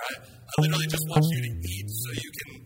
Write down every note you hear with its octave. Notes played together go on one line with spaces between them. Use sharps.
D#3
D#3
E3
B2
A#2
E2
F2
G2
G#2
A2
B2
A#2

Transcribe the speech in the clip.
I, I literally just want you to eat so you can